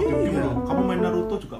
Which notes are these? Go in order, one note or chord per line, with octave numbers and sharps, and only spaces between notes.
E4
D4
C#4
B3
C#4
B3
A3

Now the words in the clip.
game-game Iya. loh kamu main Naruto juga